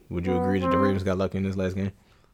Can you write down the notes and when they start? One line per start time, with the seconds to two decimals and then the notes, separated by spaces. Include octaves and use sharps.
0.26 B3
0.62 C4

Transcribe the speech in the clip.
Would you agree that the Ravens got lucky in this last game?